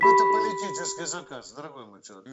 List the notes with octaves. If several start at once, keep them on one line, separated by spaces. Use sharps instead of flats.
G4 B5 B6